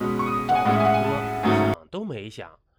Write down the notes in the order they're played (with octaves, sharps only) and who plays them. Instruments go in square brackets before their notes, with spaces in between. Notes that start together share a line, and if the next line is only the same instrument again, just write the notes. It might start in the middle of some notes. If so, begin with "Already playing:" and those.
Already playing: [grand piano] B2 G#3 C#4 B5
C#6
D#6
F#5
G#5
A2 G#3 C#4 F#5
E5
G#5
F#5
G#5
A5
G#2 D#3 F#3 A3 C#4